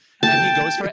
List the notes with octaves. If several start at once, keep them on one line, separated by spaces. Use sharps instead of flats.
G5 A5